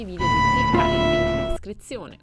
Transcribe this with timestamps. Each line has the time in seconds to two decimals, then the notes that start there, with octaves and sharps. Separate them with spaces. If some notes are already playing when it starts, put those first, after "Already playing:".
0.19 D#1 D2 A2 B5
0.75 F4 E5 F5 B5